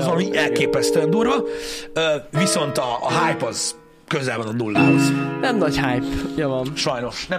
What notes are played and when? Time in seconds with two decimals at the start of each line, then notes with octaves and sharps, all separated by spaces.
0.10 D4 G#4 A#4
2.35 E4 A4 D#5
3.09 E3 A#3
4.75 C#3 E3 E7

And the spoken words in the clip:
ja, valami igen. elképesztően durva, Ö, viszont a, a hype az közel van a nullához. Nem nagy hype, ja van. Sajnos. Nem